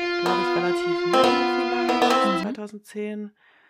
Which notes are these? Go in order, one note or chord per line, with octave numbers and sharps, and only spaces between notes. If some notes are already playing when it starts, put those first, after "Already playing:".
Already playing: F4
B3
C4
B3 F4
B3 E4
B3
C4